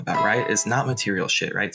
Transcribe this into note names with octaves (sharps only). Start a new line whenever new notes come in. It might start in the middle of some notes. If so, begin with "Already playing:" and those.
G#4 E5 B5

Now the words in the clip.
about, right? It's not material shit, right?